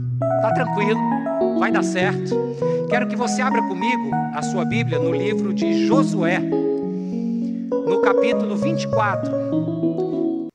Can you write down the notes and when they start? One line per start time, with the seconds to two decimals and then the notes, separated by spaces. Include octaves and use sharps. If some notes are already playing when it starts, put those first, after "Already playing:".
Already playing: B2
0.21 C#4 E5
0.31 F#5
0.39 E5
0.51 E3 F#5
0.67 A#5
0.81 A#3 B5
0.96 A#5
1.11 C#4 G#5
1.26 E5
1.41 A#3 F#4
1.56 E4
1.71 F#3 E4
2.02 C#3 F#4
2.31 B3 A#4
2.62 E3 B4
2.91 G#3 D#5
3.21 G#3 F#5
3.51 C#4 A#5
3.81 A#3 A#5
4.12 D#3 F#5
4.42 A#3 F#5
4.71 B2
4.93 B4
5.03 C#4
5.12 G#4
5.32 G#3
5.62 G#3 E4
5.92 E3 D#4
6.22 C#4 E4
6.52 C#4 G#4
6.83 F#3
7.12 A#3
7.42 C#4
7.72 C#4 B4
7.87 A#4
8.03 C#4 B4
8.18 C#5
8.32 G#3 D#5
8.62 C#3 C#5
8.92 A#2 C#5
9.13 D#5
9.23 C#4
9.33 C#5
9.52 E3 D#4
9.68 E4
9.83 B3 E4
9.98 F#4
10.13 C#4 E4